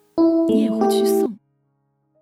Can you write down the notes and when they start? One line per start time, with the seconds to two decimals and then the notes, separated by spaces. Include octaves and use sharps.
0.18 E4
0.49 A3
0.81 G4